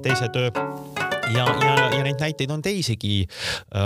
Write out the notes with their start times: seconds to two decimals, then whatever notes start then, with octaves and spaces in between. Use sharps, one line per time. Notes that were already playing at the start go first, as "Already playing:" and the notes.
Already playing: C#3
0.09 F#4
0.55 D3 F#3 C#4
0.96 F#4 G#4
1.11 D5
1.23 F5
1.35 D5
1.46 D3 G#3 C#4 B4
1.61 A4
1.77 B4
1.92 C#5